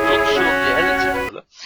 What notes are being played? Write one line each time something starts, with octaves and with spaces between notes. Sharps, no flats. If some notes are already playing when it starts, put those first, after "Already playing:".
Already playing: E4 G#4 C#5
C#4 F#4 C#5
B4